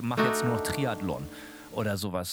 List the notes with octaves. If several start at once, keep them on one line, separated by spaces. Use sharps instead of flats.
A3 D4 D#4 F#4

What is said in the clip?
mache jetzt nur noch Triathlon oder sowas.